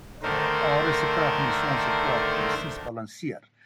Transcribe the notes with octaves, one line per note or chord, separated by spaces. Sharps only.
D3 D#3 A3 A#4 C5